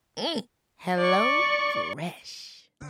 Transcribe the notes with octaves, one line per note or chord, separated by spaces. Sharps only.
D5 C#6